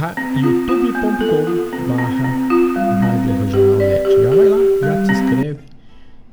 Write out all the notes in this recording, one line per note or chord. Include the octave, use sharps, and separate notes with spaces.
C4
F4
F4
B3
A4
F4
C4
C4
C4
F4
G3
C4
B4
G4
D5
G4
G4
G4
G3
C4